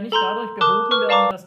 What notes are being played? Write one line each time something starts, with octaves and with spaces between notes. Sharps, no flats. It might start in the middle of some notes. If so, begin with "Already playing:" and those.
A4 A#5 C6 G6
A#4 A5 D6 D#6 F#6
B4 C#6 F6
D5 F5 A5 A#5 C#6 D6